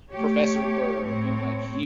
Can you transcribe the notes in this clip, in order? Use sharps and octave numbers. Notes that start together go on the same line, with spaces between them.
A3 G4 C#5
A2 C4 C#5